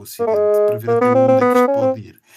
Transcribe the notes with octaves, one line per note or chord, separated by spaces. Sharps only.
A#3
A3
G#3
A#3
B3
C4
C4
B3
B3
C#4
C4